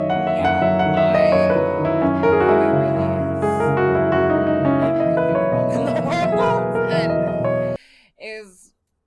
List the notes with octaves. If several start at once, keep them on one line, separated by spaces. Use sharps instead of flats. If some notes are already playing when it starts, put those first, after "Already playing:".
Already playing: F#2 D#3 F#3 C#5 D#5 E5
F#5
A#3
E5
F#2
F#5
F#3 E5
F#5
D#3
E5
A#3
D#5
F#2 C#5
B4
F#3
D#3
E4
F#2 C#4
F#2 A#4
G#4
F#4
G#3 E4
C#3
F#2
F#2
G#3 G#4
A#4
C#3
F#4
F#2
E4
F#2 F#4
D#4
G#3
D#4
C#3
C#4
A#3 E4
D#5
E2
B4
F#3
C#5
B2 D#5
A#3
E5
E2
F#3 E5
G#4
A#4
B2
B4
A#3
A#4
E2 E5
D#5
F#3
D#5
B2
C#5